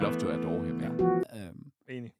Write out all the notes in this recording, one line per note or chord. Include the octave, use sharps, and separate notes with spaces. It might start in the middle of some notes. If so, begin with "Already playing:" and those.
E3 A3 B3
F3 F#4